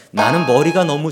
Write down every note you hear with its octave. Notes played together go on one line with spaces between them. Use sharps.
A3 D#4 G#5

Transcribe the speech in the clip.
나는 머리가 너무